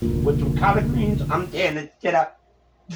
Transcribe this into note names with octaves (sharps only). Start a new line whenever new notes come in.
F1 D2 A#2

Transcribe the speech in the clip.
with some collard greens, I'm tearing it shit up.